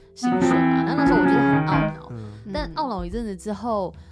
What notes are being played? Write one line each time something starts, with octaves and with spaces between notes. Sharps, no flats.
B3
F#3
F3 C4
E3
E3 C#4
F3
F#3 D4
F3 C#4
C#3
D#3
D#3 C#4
G#3